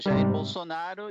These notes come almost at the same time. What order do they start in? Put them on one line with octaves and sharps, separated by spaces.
G3 C3 G#2